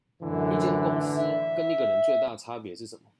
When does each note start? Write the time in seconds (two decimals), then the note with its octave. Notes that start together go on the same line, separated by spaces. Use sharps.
0.22 F#2 A2 D3 E3
1.17 E5